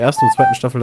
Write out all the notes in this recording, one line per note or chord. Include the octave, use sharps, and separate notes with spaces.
A5
G5